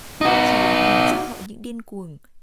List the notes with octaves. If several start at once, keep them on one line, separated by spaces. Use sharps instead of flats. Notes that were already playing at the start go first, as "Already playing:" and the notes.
D#4 F#4